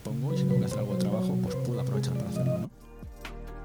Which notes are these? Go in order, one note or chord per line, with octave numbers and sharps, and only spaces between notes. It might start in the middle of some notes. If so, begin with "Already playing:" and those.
C#3
F#3 B4
B2 B4
B2 C5
F#3 C5
F#3 C#5
B2
B4
C3 C5
C3 B4
G#3 G#4
F3 D5
C3 D#5
D#5